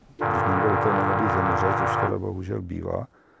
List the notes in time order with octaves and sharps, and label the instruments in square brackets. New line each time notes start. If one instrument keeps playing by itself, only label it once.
[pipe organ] G2 A#2 D3